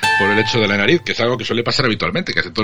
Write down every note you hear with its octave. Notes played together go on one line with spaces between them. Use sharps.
G5 A5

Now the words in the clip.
por el hecho de la nariz, que es algo que suele pasar habitualmente, que todo